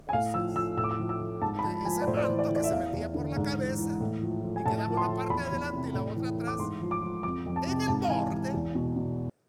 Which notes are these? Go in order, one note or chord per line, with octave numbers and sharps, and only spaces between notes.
G#5
A2 F5
F3 E6
F3 E6
A2 E6
D6
E6
F3
E6
F3
G#2 A5
B5
F3 A5
F3 G#5
D5
A2 C5
D5
C5
E3
D5
E3
D5
E5
E2 F5
E2
D3
G#2
E3
E3
A2
F3
F3
G#5
A2 A5
F3
C6
F3
E2 B5
E2
C3
A2
E3
E3
D6
G#2 C6
F3
D6
F3
F2 D6
F2
A5
C3
G#2 A5
F5
E3 G#5
E3
E2
B2
B2